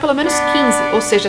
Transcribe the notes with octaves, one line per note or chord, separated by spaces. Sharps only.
B3 D4